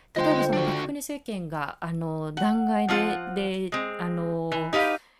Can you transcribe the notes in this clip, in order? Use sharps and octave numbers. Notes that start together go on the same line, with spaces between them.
D3 F4 C5 D#5 G5 C6
D4 F#4
F#5
F3 C4 F4 F#5
G#3 C4
E3
D#4 G4 B4 F5